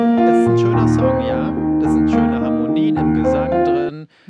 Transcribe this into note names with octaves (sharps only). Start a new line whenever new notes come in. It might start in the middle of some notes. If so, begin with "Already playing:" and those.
Already playing: A#3
F4
A#2
D#2
C4
D#2
D#3
D#2
A#3
D#4
D#3
D#2
C4
F4